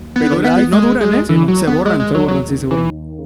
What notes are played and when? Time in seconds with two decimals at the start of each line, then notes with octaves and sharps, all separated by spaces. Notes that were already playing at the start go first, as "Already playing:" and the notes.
0.16 B3
0.44 B3
0.72 G#3
1.01 G#3
1.29 E3
1.48 F#3
1.67 B3
1.86 G#3
2.00 G#3
2.15 F#3
2.28 F#3
2.71 E3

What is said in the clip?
Pero dura- y live no duran, ¿eh? Sí, no. Se borran. se borran, sí, se borran.